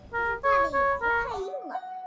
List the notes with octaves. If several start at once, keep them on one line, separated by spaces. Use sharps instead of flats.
A#4
C#5
C#5
A#4